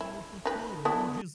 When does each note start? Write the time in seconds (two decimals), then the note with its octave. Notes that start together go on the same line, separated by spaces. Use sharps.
0.01 E4
0.45 D#4 B4
0.85 B3 D4 E4